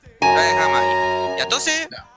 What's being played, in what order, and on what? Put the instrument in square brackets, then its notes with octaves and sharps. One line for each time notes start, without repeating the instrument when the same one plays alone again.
[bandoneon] F#2 A#5 [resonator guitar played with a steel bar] G#5